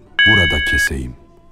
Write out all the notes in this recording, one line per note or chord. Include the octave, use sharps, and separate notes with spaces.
G#6 C#7 F#7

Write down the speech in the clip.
burada keseyim.